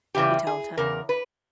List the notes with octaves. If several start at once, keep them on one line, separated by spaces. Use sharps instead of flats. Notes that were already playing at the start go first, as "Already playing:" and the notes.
E2 C#3 E3 G3 G4
G#4
E2 C#3 A#4
B4